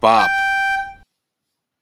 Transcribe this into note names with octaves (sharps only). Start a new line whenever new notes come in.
G5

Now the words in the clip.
Bop.